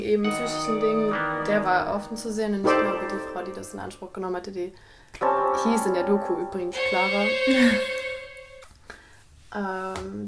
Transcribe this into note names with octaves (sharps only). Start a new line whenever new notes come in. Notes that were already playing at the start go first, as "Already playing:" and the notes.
D#3 F#3 D#4 F#5 D#6
D5
E3 A#3 B3
D#4 G4 A4 C5 D5
G3 C4 C#4 A5
C5 C#5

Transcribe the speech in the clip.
eben psychischen Dingen. Der war offen zu sehen und ich glaube, die Frau, die das in Anspruch genommen hatte, die hieß in der Doku übrigens Clara. ähm,